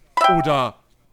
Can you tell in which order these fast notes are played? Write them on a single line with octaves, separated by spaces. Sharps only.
B5 E5 G5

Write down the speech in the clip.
oder